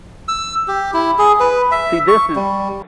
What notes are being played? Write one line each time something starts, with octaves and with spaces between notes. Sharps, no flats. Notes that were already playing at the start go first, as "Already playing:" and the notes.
E6
G4
E4
G#4
B4
E5
C#6
G3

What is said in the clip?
See, this is